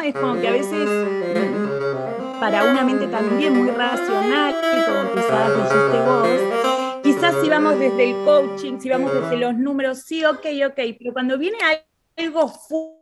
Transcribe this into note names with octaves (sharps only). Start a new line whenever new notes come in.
C#3
F3
G3
G3
G#3
G#3
G3
F3
F3
G3
G#3
C#3
C#3
C3
A#3
C4
C4
E4
C#4
C4
G#3
F3
G#3
G3
G3
G3
A#3
C4
F4
G4
G#4
G4
E4
E4
E4
C#4
A#3
A#3
C3
C#3
C3
C#3
C3
C#3
F3
G3
A#3
C4
C4
G3
C#3
C#3
F3
G#3
G3
F3
C#3
E3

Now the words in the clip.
Es como que a veces mm, para una mente también muy racional, como quizás dijiste vos, quizás si vamos desde el coaching, si vamos desde los números, sí, ok, ok, pero cuando viene algo